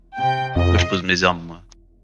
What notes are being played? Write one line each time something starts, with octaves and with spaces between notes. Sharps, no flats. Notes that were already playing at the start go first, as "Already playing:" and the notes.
C3 G5
F2 D#5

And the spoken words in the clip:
Pourquoi je pose mes armes, moi?